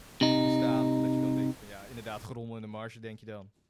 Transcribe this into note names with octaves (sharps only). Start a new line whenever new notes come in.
C3 D#4